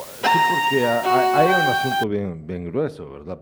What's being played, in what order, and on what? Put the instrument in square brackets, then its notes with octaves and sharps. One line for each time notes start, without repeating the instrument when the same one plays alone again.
[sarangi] A#5
F#4
G5